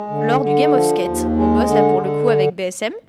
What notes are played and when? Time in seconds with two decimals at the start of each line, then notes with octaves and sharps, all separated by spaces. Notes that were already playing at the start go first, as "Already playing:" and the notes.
Already playing: G#3
0.10 D3
0.41 D3
0.73 F3
1.05 D#2
1.36 G#3
1.68 D3
1.99 D3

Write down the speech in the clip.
lors du Game of Skate. On bosse là pour le coup avec BSM.